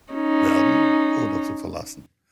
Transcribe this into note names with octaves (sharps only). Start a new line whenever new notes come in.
C#4 D#4